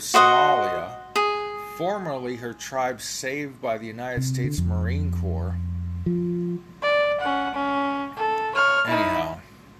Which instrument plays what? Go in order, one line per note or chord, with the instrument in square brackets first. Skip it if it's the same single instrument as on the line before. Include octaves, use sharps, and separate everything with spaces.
[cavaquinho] F#4 C5 D#5 F#5
G#4
[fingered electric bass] C3
D3
F2
F3
[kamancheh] D5
C#4 F#5
C#4
A4
C#5 F6
D#4 E4